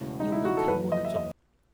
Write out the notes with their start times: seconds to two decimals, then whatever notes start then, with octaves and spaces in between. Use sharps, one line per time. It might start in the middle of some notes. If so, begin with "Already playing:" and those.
Already playing: E1 E2 C#3 E3 A3
0.20 D#4
0.32 E4
0.45 F#4
0.57 A4
0.68 F#1 F#2 E3 B4
0.92 D#5
1.05 E5
1.16 D#5